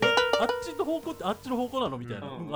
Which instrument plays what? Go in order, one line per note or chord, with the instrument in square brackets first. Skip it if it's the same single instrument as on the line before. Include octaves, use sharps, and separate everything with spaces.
[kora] A#4 [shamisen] D5
[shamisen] B4
D5
B4